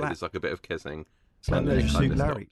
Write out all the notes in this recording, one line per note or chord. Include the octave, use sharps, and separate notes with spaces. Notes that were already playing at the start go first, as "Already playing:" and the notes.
F1
C#2 A3
C2 C3 E3
D1 G1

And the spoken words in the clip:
There's like a bit of kissing, It's like and then it Leisure Suit kinda Larry.